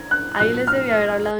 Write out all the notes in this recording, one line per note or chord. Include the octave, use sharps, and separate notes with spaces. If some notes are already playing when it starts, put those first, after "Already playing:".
Already playing: G#6 A#6
F#6
A#2 F#3 F#6
F6